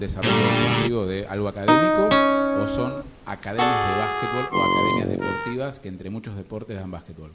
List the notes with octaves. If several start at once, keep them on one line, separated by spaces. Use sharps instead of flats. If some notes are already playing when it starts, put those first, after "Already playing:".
A#2 D3 G3 A3
D#4
C#4
F#4 G#4 A4 D5
F#1 C6
A#4